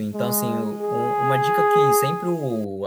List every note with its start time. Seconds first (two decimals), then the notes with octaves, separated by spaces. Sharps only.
0.14 G#3
0.82 G#4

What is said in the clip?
Então, assim, um, uma dica que sempre o